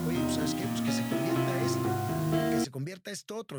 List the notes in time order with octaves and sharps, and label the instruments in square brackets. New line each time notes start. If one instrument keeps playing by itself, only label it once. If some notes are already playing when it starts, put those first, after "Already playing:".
Already playing: [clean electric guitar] E2 [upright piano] F4
[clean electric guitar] C3 [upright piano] D#4
[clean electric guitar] C3
A#2
C#4
[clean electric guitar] C3 [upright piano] E4
[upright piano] F4
[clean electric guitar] C3 [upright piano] E4
[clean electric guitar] G#2 [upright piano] F4
[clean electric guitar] G#2 [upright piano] F#4
[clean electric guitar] D#2 [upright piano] E4
[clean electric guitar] A#3 [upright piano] E4